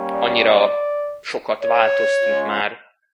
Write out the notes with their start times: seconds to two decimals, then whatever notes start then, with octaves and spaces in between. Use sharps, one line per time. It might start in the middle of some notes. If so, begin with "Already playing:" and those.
Already playing: G3 A#3 C#4
0.11 D5
1.61 C#5
2.21 G#3 C#4 F4